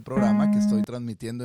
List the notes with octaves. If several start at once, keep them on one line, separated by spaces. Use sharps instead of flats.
G#3